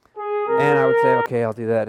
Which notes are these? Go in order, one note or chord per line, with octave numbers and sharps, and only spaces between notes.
G#4
C2 C3 E3 G#3 A#4